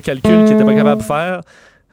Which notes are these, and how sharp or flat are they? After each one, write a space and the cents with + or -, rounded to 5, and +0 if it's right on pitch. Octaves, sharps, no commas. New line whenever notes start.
A3 -35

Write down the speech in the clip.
calcul qu'ils n'étaient pas capables de faire.